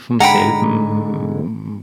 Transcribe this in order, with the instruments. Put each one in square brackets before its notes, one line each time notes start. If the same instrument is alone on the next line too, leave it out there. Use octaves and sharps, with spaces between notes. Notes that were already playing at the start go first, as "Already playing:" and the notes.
[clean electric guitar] G#2 D3 G#3 [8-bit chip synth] F#5 G5 [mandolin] A#5 B5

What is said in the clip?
vom selben